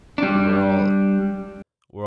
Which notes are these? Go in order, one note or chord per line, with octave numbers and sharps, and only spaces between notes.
G3 D4